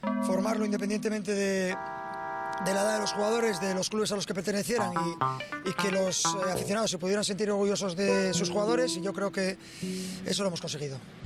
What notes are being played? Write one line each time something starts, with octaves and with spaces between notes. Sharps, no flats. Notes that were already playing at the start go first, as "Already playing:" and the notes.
G#3 B3
E4 G4 A#4
A#2
E3
C3
D5
D4
C4
F3
G4
A#4
E3
G3
B1
B4
F3
E4
F#3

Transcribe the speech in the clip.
formarlo independientemente de, de la edad de los jugadores, de los clubes a los que pertenecieran y, y que los eh, aficionados se pudieran sentir orgullosos de sus jugadores y yo creo que eso lo hemos conseguido.